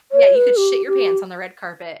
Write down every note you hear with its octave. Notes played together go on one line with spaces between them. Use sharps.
C#5
B4
G4
G4